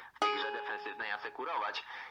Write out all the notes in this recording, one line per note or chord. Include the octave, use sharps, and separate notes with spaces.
G#4